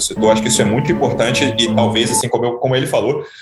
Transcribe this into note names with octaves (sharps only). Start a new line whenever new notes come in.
G2 D3 F#3 A3 D#5
C#3 E3 G#3 B3
C#3 E3 G#3 B3 D5
D5
A2 F#3 A3 C#5
A2 F#3 A3 C5
B4
A#4
D3 G3 C4 A4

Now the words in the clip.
citou. Acho que isso é muito importante e talvez, assim como, eu, como ele falou,